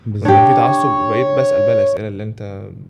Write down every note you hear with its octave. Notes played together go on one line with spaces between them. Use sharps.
D4 G4 C#5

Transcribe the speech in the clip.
وإن كان في تعصب وبقيت بسأل بقى الأسئلة اللي أنت